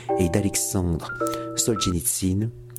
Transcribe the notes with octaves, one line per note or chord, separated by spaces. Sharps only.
E4 G4 D5 G5
F6
E4 A#4 D5 E6
E6